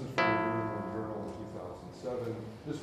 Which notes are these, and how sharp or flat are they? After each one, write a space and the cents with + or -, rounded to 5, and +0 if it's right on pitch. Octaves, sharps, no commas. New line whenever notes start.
F3 +45 E4 +10